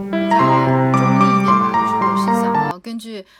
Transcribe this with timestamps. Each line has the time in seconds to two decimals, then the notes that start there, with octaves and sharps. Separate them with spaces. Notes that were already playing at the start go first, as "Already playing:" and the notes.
Already playing: G3
0.13 E4
0.31 A#5
0.39 C3 C6
0.67 C3
0.94 G3 D6
1.20 G3 D6
1.48 A2 C6
1.74 A2 A#5
2.01 G3 C6
2.28 A#3 A#5
2.55 D3 A5